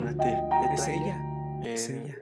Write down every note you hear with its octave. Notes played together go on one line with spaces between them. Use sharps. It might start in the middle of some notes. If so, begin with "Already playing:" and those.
Already playing: D2 D3 F3
D#5 G5
G5 A#5